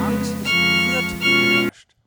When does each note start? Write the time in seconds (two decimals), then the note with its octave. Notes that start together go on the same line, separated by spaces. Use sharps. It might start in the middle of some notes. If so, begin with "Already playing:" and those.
Already playing: F2 C#3 F3 G#3 B3
0.46 F2 F3 G#3 C#6 F6
1.22 B2 G#3 C#4 F4 C#6 F6